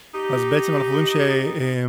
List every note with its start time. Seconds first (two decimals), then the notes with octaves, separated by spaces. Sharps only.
0.13 D#4 G4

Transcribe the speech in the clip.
אז בעצם אנחנו רואים